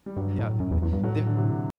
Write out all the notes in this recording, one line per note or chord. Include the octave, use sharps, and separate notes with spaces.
G3
G2 F#3
A2
F#2
E2
E2
G2
A2 F#3
E3
D3
C3